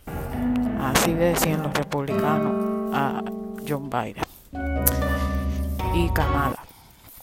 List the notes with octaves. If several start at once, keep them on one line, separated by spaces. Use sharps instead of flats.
F1 D#2
G#1 C#3 B3
C2 A2 G#3 A3
G#1 D#3 G3 C4
D#3 F3 G3 G#3
G3 A3 D#5
D2 C#4 F#5
C2 C3 G3 B4 D#5
D5
G#1 D2 F#3
C#4 F#4 C#5
B1 B2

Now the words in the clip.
Así le decían los republicanos a John Biden. Y Kamala.